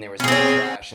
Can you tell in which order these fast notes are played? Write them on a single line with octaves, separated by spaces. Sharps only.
C#4 G#4 C4 C#5